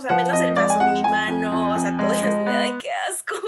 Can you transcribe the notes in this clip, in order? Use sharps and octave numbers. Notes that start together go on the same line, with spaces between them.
F3 F#5
F2 D#5
G#3 D5
G#5
F2 F#5
F2 G#5
F2
F2
F2
G#3
G#3
B3